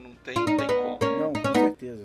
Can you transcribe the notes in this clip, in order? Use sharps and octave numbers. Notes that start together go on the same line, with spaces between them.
F4
D#4
C#4
B3 D#4
A#3 C#4
D#4
C#4
B3 D#4